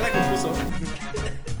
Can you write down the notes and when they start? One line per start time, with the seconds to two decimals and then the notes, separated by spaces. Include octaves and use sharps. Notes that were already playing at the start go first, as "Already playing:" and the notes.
0.03 C5
0.13 C#3 F#3 B3 C#5